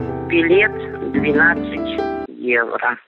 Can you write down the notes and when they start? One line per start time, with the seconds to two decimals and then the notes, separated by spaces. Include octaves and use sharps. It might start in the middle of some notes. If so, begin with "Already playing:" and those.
Already playing: E2 C3 E3 A4
0.09 G4
0.51 G4
0.72 A4
0.93 G4
1.14 D2 D3 G3 D4
1.35 D4
1.56 D4
1.77 E4
1.98 G4